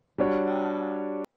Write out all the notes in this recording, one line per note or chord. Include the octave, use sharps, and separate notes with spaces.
G3 D4 F#4 C#5